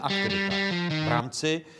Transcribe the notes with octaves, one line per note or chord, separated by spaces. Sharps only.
G3
G3
G3
F3
D#3